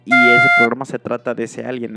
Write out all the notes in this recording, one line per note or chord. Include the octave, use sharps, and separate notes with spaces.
F5